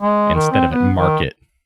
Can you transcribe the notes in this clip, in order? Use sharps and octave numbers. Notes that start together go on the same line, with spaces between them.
G#3
D#3
C4
B3
D#3